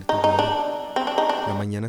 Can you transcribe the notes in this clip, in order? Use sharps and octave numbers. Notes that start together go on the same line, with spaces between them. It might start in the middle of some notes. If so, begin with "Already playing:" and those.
D#4
D#4
D4
C4
D4
D#4
D4